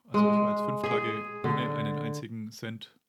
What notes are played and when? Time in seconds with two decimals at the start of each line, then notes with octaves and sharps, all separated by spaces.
0.14 G#3
0.84 G#4
1.44 D3